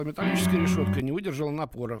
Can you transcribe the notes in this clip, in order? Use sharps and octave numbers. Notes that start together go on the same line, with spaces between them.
F#3 G3 E4 G4
F#2
F#3
G2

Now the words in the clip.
Металлическая решетка не выдержала напора.